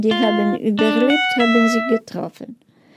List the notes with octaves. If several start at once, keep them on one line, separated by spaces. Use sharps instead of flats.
F4
D4
F#5
E5